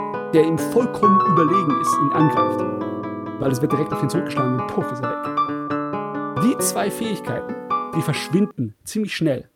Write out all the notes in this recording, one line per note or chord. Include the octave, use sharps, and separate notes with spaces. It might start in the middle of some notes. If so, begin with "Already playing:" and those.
Already playing: D3 G#3 B5
B3
G#3
D3
B3
B2 C#6
E6
A4
D6
E4
D6
E4 D6
C#6
E4
B2
A5
G#2 D6
F#3
E4
E4
E4
B3
G#3 D6
G#3 E6
D3
D4 D6
G#3
D4
D4 E6
D3 E6
D6
D3
D3 E6
G#3
D4
B3 D6
F#3
A4
A4
B3
A4
G#3 D6
G#3
G#4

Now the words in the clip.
der ihm vollkommen überlegen ist, ihn angreift. Weil es wird direkt auf ihn zurückgeschlagen und puff, ist er weg. Die zwei Fähigkeiten, die verschwinden ziemlich schnell.